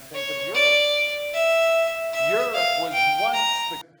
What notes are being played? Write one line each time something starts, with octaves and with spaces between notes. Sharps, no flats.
C#5
D5
E5
E5
F5
G5
A#5